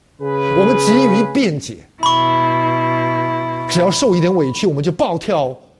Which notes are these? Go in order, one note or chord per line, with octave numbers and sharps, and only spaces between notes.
C#3 G#4 B4
B2 E4 B5 C#6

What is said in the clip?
我们急于辩解，只要受一点委屈，我们就暴跳